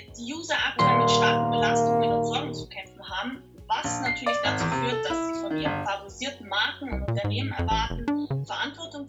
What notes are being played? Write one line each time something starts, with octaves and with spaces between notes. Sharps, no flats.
D#1 A#3 C6
A#1
C7
D5
G#1
E2
C3
A4
E4
D#3
G1
C2
A#2
G#2
F2
A1
F1
D4
C#3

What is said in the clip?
die User aktuell mit starken Belastungen und Sorgen zu kämpfen haben, was natürlich dazu führt, dass sie von ihren favorisierten Marken und Unternehmen erwarten, Verantwortung